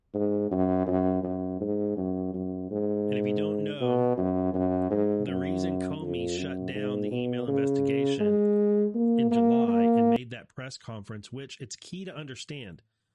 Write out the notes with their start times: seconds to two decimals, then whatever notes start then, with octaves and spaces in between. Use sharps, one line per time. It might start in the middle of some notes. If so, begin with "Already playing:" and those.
0.14 G#2
0.51 F#2
0.87 F#2
1.24 F#2
1.61 G#2
1.97 F#2
2.34 F#2
2.71 G#2
3.81 B2
4.17 F#2
4.54 F#2
4.91 G#2
5.27 F#2
6.01 F2
6.37 F#2
6.74 G#2
7.11 B2
7.47 C#3
8.20 G#3
8.95 A#3
9.31 A#3
9.68 A#3